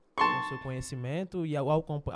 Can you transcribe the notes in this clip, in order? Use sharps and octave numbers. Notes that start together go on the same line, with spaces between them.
A5 C6 C#6